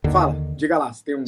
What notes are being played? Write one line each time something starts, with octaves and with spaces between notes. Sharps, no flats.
D#2 D3 D#3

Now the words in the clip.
Fala, diga lá, se tem um.